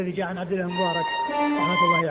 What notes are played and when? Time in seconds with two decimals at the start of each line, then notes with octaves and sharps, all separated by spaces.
0.72 A#5
1.28 D4
1.61 C6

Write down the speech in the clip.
الذي جاء عن عبد الله المبارك رحمة الله